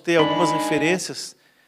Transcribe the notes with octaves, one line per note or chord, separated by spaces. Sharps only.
D#3 G#3 D4 B5